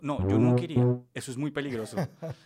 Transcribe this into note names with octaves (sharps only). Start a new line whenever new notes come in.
F#2
G2
A2
B2
B2